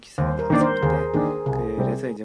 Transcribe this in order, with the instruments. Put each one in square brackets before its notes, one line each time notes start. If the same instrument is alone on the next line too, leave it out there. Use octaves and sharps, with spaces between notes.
[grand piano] D#2 [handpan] C5
[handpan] A#4
[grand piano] D#3 A#3 D4 [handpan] A#4
[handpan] C5
[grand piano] D#2 [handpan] G#4
[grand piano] D#3 A#3 D4 [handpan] G#4
[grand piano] C2 [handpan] G#4
[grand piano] C3 G3 C4